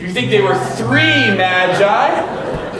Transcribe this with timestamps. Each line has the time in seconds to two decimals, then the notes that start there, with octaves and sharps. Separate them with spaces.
0.19 C3
0.91 A#2 G5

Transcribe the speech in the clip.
you think there were three magi,